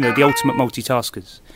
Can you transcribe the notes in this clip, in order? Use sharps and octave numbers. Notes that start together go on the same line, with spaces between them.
D4
B3
A#3
A4
A#4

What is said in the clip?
know the ultimate multitaskers.